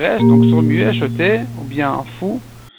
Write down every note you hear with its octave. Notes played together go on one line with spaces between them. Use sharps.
A#2 A#3 G4